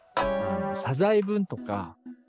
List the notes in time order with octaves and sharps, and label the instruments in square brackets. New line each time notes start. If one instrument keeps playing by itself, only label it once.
[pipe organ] G3 [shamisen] G#3 C#4 E4 [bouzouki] G4 C#5